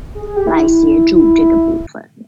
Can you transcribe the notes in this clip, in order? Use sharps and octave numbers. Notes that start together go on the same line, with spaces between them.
G#4
G#4
G4
E4
E4